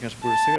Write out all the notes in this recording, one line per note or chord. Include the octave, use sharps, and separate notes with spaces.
A5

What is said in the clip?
kanske borde se